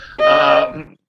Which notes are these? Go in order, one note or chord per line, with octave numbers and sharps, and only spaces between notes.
D#5